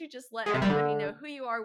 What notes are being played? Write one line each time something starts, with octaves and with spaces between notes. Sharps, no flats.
G#3
C3
G3
D3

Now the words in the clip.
you just let everybody know who you are,